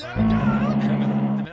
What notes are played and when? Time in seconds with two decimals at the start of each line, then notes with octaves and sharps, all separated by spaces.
0.16 A1 A3
0.41 C#3 G#3 A3